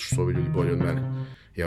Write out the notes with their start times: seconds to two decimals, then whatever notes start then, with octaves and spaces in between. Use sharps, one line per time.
0.12 C3
0.35 D#3
0.57 C3
0.80 C3
1.02 C3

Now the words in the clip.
što su ovi ljudi bolji od mene. Ja